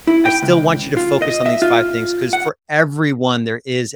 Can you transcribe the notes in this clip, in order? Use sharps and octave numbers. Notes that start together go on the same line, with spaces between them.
E4
G5
C#2
F4
D#5
E5
F4
F#5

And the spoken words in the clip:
I still want you to focus on these five things because for everyone, there is